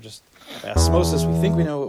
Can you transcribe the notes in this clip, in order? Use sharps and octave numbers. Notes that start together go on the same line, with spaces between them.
E2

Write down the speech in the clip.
just by osmosis. We think we know